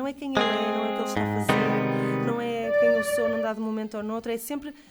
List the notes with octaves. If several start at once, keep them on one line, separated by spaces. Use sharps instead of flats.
G#3 C4 G#4
G#2
C3 D#3 G3 G#3 B3
D5